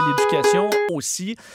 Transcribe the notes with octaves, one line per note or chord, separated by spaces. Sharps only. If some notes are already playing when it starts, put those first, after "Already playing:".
Already playing: B4 D#6
G#4
G#4
G#4